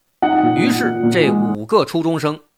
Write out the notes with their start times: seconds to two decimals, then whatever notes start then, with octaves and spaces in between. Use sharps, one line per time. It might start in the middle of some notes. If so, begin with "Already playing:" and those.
0.22 D#4 F#5
0.43 A#2
0.63 A#2
0.83 A#2
1.03 A#2
1.23 G#3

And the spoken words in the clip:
于是，这五个初中生